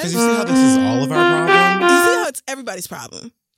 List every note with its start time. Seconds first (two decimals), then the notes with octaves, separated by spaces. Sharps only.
0.14 A#3
0.47 C4
1.15 F4
1.48 G4
1.81 F4